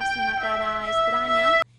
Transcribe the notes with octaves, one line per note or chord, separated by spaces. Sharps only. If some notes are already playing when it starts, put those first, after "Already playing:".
Already playing: G5
E5
E5
E5